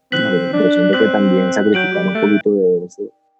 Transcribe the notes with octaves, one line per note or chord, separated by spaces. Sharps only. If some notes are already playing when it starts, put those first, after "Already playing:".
C4 F#6 B6 F#7
D4
C4 F#6 B6 F#7
F#3 G6 D7 F#7
G3
A3